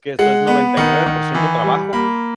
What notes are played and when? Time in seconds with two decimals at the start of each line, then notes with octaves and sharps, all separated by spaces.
0.19 G#3 F#5
0.47 B3
0.77 D#3 F#5
1.06 D#3
1.34 E3
1.64 G3
1.93 A#3 B5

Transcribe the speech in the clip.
que esto es 99% trabajo,